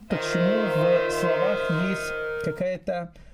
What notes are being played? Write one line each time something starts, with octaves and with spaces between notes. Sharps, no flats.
F4 A#4 C5 D#5 E5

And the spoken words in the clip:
почему в словах есть какая-то